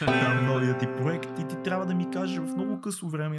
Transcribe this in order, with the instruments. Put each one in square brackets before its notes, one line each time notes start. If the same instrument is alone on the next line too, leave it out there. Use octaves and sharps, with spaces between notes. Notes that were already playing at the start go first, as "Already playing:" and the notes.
[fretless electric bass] B2 [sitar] G3 A3 [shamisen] B3 G4 E5 [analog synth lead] C4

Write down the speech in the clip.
там новия ти проект. И ти трябва да ми кажеш в много късо време.